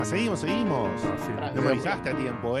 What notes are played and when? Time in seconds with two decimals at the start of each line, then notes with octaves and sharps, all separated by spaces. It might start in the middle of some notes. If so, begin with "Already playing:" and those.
Already playing: G#3 D#4
0.11 A#2
0.30 A#2
0.48 C4 D4
0.66 G#3
0.85 A#2
1.03 D3 D#4
1.21 F2
1.39 D4
1.57 G#3 D#4
1.76 D3
1.94 F2
2.11 D3 D#4
2.30 G2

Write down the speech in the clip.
Ah, seguimos, seguimos. Sí, No me avisaste a tiempo, ¿eh?